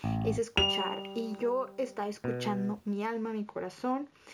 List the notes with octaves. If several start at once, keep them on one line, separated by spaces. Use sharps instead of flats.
A1
G3 F7
B2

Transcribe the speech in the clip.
es escuchar. Y yo estaba escuchando mi alma, mi corazón.